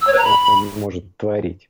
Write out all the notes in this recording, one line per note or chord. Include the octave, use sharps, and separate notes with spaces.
E6
C#5
B4
A#5
B5